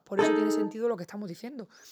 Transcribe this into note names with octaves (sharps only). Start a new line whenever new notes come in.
D#4 G#4 A4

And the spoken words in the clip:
Por eso tiene sentido lo que estamos diciendo,